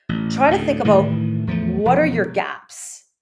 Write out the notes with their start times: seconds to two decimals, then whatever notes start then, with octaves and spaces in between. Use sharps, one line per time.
0.09 A1
0.48 D2 A2
0.85 A2 D#3 E3
1.47 E2 F3 G#3 A3
1.85 E1 F3